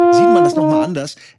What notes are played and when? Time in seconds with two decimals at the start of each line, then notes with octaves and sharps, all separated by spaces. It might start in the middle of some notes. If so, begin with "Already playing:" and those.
Already playing: F4
0.54 D#4